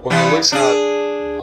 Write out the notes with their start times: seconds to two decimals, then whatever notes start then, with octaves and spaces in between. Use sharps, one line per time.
0.10 E3 G3 B3
0.52 D4 G#4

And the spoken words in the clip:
cuando ves a, a